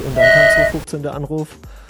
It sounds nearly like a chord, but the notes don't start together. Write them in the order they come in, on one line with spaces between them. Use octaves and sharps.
E5 D#5 F#6